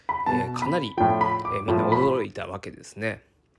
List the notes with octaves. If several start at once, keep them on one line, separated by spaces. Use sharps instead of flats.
B5
B2 A5
B5
A2 F3 G5
B5
D6
A2 F3
B5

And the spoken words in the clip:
えー、かなり、えー、みんな驚いたわけですね。